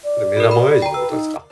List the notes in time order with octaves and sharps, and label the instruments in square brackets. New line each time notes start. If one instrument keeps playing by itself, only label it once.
[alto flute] D5
[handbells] F#4 A#4
B5
G5 A#5
[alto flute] B4 [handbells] E6
[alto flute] D#4